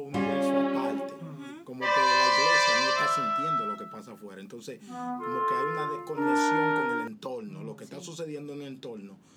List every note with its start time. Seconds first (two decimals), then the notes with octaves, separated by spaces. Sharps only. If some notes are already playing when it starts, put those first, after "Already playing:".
0.14 G3 C#4 F4
1.82 C5 D5 B5
2.97 E5
4.88 B3
5.20 F4 A4 C6
6.17 D4 A#4